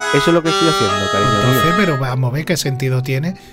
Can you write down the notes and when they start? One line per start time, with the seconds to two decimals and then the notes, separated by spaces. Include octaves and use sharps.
0.01 E4 G#4 F#5
0.45 G3
0.88 G#4 D#5 E5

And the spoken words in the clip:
eso es lo que estoy haciendo, Pues cariño entonces, mío. pero vamos a ver qué sentido tiene